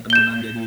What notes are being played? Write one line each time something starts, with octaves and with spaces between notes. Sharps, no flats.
G6 E7 G7